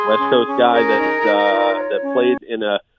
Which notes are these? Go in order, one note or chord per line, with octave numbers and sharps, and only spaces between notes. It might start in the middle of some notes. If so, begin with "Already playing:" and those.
Already playing: G#4 C6
C#4
C#4
G#4 A#4 A#5
D#4
D#4
F4
C#5
C#4